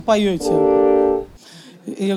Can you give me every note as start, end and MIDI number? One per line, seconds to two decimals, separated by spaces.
0.41 1.18 58
0.41 1.18 62
0.41 1.18 67
0.41 1.18 69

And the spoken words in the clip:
поете. Я